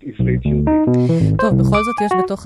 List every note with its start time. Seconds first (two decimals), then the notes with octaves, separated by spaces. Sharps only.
0.19 B1
0.45 D2
0.67 D#4
0.87 B2
1.09 E3
1.20 G#1
1.39 C5
1.51 C2
1.75 D6
1.98 G#5
2.11 F#4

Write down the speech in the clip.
עברית יהודית. טוב, בכל זאת יש בתוך